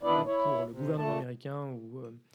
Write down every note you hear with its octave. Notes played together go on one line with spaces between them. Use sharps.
D#2 E3 B3 D4 E4 D5
E4 C#5
C3
A#2 A3 A5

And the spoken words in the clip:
pour le gouvernement américain ou